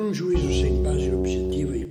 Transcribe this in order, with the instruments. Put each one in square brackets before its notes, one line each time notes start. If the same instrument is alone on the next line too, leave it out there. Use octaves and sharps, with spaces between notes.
[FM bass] C2 [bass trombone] F#2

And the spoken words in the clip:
um juízo sem base objetiva e